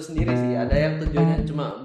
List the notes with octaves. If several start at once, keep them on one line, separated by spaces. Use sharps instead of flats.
A#2
B2
D#3
D#3
E3
D#3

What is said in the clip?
sendiri sih. Ada yang tujuannya cuma